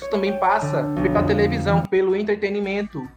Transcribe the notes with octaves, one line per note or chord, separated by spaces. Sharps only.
C#5
G5
D3
B1
F2
E3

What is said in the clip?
isso também passa pela televisão, pelo entretenimento.